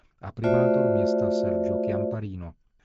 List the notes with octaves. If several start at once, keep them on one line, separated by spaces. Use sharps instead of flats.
A3 F4 F#4 C5 D5 E5